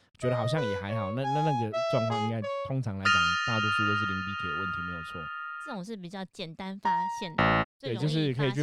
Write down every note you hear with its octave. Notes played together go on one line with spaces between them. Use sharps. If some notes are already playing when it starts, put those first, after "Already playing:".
D#5
B4
C#5
G#5
E5
G#4
C#5
D#6 F6 A6 A#6 D#7 F7
A#5
A1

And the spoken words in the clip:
觉得好像也还好，那那那个状况应该通常来讲，大多数都是零 BT 的问题，没有错。这种是比较简单发现的，最对，就是可以去。